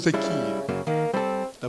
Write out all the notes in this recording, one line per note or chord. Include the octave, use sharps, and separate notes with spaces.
C#3 G3 D4 E4
F#2 C#3 F#3 A#3
D#3 A#3
G3 C4 A4